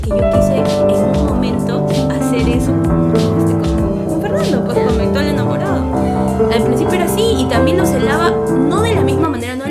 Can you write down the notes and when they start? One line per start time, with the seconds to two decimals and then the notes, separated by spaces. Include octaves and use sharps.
0.11 G2 D5
0.22 E5
0.33 G1 D5
0.57 D3
0.80 G2
1.04 G1
1.27 G1
1.51 G1
1.74 D3
1.97 C4
2.21 C4
2.43 E2
2.67 E3
2.90 E2
3.13 A3
3.36 E3
3.60 E3
3.83 G2
4.06 A1
4.30 G2
4.53 A1
4.76 G2 A4
5.00 G2
5.23 D3
5.46 D3
5.69 C4
5.93 C2
6.16 C2
6.39 A3
6.63 C3
6.86 C2
7.09 C2
7.32 C4
7.55 E3 C5
7.79 C2
8.02 A3
8.25 A3
8.49 E3
8.72 E3
8.95 C3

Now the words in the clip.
Que yo quise en un momento hacer eso con, con, este, con, con Fernando, pues Ya. con mi actual enamorado. Al principio era así y también lo celaba, no de la misma manera, no de